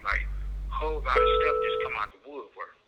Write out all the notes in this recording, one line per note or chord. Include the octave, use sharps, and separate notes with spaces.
G1
A4 B4 E6